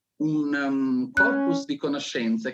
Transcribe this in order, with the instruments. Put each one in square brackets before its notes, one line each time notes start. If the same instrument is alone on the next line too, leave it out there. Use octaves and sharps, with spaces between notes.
[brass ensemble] C#4 [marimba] F#6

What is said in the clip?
un um, corpus di conoscenze